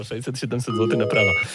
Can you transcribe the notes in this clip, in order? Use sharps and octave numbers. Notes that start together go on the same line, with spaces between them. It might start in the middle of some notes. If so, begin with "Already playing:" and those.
G#3 F4 D#6
G#4 B4 D#5
C#7 F7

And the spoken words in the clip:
600-700 zł naprawa.